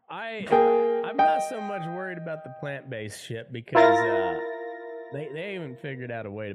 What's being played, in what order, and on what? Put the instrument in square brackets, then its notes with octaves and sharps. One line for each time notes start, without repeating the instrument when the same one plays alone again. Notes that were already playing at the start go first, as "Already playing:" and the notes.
[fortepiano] A#3 G#4 G5
D#5 G5
[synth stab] E4 F4 A#4 A6 A#6